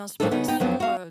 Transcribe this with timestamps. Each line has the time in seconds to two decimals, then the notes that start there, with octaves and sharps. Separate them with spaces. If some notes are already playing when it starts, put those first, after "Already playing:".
0.20 A#2 F#3 C4 D4 D#4 A4
0.31 C#3 B3 D#4
0.48 B3 D#4 G5
0.60 F2 F#3 B3 D4
0.80 F#4 F5